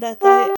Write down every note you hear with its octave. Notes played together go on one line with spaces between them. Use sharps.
G4